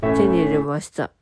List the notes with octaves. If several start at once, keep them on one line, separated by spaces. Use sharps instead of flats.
A2 E3 A3 C#4 C#5 E5